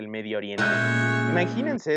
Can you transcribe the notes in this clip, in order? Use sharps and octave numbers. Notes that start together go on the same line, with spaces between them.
A#2 C#3 G#3 A3 C#5 E5 F#6 G6